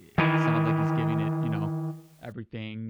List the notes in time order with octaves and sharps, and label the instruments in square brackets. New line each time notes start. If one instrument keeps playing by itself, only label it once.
[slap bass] D#3 E3